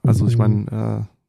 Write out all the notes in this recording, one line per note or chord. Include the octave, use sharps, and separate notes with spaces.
B2
A2
F#2
G#2
A#2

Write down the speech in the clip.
Also ich meine, äh,